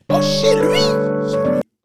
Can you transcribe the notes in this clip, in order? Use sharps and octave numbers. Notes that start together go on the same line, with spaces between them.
D3 G3 D4 C#5
A4
B4
D3 A3 D4 C#5
C#5
F#3 B3 D4 D5